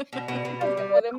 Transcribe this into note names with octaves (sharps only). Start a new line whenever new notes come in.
B2
B2
B2
G3
G3